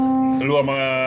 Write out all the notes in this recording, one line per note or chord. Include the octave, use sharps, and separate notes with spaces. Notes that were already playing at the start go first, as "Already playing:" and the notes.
Already playing: C4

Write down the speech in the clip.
lu sama